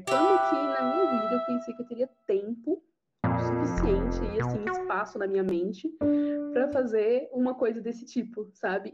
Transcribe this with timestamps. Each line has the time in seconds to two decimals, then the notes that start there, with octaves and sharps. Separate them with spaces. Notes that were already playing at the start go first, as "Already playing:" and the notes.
0.07 G4 B4 E5
3.24 F2 A#2
3.77 F1
4.39 B2
4.67 F#4
6.01 D4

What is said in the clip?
Quando que na minha vida eu pensei que eu teria tempo o suficiente e assim espaço na minha mente para fazer uma coisa desse tipo, sabe?